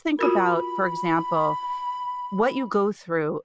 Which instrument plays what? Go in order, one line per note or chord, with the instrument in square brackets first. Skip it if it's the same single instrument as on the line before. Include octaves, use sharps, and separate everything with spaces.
[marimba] F4 F#4 A#4 [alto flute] B5